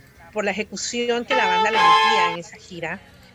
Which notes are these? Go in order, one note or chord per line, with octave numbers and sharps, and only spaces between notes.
A4
A4 G#5 C6